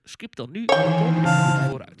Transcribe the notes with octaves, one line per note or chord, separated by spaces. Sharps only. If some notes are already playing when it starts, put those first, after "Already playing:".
D#3 E3 C5 C#5 G5 G#5
C#3 F5 A5